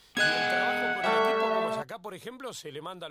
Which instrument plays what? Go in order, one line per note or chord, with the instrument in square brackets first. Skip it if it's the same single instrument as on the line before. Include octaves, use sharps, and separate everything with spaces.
[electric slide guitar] B3 G#4 D#5 [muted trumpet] F#5 [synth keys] F#6 G#6
[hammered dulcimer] G3 A3 [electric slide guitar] E5